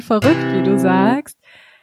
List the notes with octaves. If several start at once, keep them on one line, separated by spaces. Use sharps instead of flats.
C3 E3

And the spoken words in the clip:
verrückt, wie du sagst,